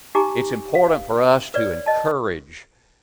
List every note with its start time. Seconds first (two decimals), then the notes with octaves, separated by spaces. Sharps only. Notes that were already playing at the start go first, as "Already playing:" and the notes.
0.15 D#4 G4 G#5 A#5 D6
0.75 F5
1.54 B4 C#5 D5
1.86 D#5 A5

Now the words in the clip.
It's important for us to encourage